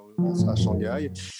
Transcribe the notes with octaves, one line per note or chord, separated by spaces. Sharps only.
F3
F3
A2
F2
F#2